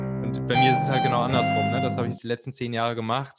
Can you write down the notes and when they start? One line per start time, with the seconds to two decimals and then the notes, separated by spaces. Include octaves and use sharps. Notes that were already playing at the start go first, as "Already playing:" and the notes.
Already playing: C2 C3 G3 C4
0.53 G1 G2 D#3 G5
0.92 G5
1.32 G#2 D#3 G3 C4 F5